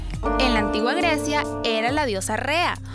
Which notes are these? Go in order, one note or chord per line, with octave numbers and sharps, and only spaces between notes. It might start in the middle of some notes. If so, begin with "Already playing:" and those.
A3 A#3 D4